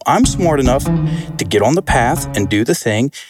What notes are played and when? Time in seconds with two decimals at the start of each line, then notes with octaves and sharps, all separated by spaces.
0.24 C#3
0.65 D3
0.85 E3
0.96 D#3
1.06 D3
1.90 C3
2.16 C#3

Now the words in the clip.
I'm smart enough to get on the path and do the thing